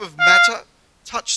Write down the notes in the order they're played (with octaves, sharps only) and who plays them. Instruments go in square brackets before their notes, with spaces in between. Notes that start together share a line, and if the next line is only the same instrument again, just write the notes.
[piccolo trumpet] F5